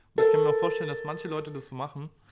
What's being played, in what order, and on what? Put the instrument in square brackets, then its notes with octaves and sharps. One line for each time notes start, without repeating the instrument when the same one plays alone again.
[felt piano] A4 A#4